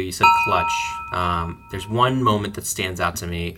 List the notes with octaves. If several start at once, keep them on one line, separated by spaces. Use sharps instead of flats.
A#5 E6 D#7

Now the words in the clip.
You said clutch. Um, there's one moment that stands out to me.